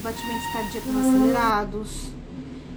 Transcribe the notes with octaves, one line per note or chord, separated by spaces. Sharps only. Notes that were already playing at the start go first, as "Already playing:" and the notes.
A#5
C4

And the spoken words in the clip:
batimentos cardíacos acelerados,